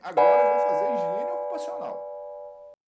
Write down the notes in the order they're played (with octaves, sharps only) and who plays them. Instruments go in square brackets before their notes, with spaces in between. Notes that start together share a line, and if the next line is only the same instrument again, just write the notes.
[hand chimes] B4 D5 F#5 G#5 B5